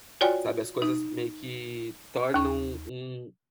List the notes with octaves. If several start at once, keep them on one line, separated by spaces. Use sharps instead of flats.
F4 F#4 C#5 D5 G5 G#5
D#4
D#2 C#6